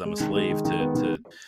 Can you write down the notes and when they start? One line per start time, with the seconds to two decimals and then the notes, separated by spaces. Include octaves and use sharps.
0.06 G#3
0.20 D#3
0.36 G#3
0.50 D#3
0.65 D#3
0.80 B3
0.95 D#3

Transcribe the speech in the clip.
I'm a slave to to